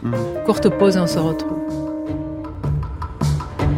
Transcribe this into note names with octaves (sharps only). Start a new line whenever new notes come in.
F4 C5
D#5
D#4
D5
D#4 C5
D5
D#4 D5
D4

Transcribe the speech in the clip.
Courte pause et on se retrouve.